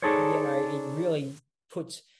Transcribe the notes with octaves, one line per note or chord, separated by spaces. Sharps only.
D4 D#4 G#4 A4 C5 C#5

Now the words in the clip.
You know, it really puts